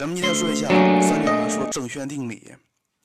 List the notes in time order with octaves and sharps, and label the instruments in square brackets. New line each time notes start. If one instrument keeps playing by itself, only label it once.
[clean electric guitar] D2 C6
[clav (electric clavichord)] F#3 [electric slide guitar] A3 A#3 G4 [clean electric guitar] D4 G#4
[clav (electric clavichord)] D#5